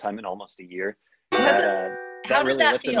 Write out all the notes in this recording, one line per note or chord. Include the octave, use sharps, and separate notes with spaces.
F#4 G4 B4 D#5 F#5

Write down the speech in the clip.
time in almost a year. Was that it? uh, that did really that lifted feel?